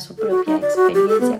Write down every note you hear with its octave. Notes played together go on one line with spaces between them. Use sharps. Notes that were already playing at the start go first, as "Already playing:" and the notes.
A4
F#4
D#4
D5
F#4
G4
A4
B3